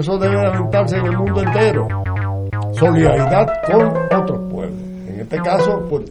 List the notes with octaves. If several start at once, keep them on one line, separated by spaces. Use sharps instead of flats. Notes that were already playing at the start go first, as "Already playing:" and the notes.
A2
G#2
A2
A#2
B2
A2
A#2
F#2
A2 G#5
B2
A#2 A5
A2
G2
F#2
G#2
G2
G#2
A#2
A2 F#5
A#2 F5
C3 E5
F5
C#3
E5
D#5
F3
E3 C#5
C5
F#3 D5
F3
B4